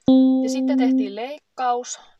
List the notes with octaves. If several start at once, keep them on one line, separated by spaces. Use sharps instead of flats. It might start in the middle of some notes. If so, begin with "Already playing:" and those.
C4